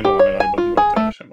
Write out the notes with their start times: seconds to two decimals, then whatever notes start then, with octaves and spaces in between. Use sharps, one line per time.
0.05 G4
0.19 C#5
0.40 G#5
0.58 F4
0.77 G#4
0.96 A3